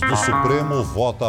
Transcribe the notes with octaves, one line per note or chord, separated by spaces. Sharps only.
C4
G#2
C4
C#3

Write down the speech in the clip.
do Supremo vota